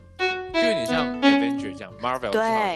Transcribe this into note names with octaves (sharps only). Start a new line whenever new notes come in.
F#4
E4
B3
C#4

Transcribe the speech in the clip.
就有点像 Avenger 这样，Marvel 对。